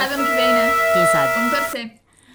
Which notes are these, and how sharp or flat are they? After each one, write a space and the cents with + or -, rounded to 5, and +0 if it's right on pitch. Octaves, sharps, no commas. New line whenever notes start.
A#4 +0 E5 +0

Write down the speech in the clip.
sabe ano que vem, né? Quem sabe? Vamos torcer.